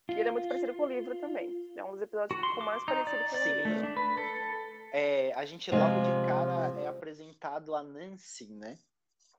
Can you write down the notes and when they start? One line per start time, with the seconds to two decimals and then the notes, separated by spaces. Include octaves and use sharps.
0.09 F4
2.31 F#4
2.43 C6
2.61 D6
2.88 D#4
3.07 D5
3.34 D5
3.65 A3
3.83 D4
3.97 B4
4.18 A4
5.71 C3 F3 G#3